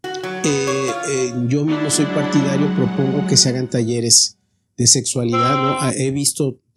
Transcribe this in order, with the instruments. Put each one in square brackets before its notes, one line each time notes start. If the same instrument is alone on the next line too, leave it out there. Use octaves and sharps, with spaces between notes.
[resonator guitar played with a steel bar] F#4
F#3
B3
C#5
F4
[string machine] F#3 G#3 F#5 [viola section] D4 E4
[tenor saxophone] C4 [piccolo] E6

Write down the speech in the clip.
eh, eh, yo mismo soy partidario, propongo que se hagan talleres de sexualidad, ¿no? Ah, he visto